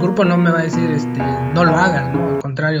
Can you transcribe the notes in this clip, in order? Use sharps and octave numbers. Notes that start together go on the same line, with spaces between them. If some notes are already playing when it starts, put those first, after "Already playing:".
Already playing: F#3 A#3
F3
B2
E2
E3
C#3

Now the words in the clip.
grupo no me va a decir, este, no lo hagas, ¿no? Al contrario,